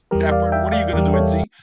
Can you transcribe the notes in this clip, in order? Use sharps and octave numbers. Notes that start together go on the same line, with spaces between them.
E2 E3 G3 G4 A#4
D5 F5
E5 G5
D5 F5
E2 E3 G3 A#4 D5
A4 C#5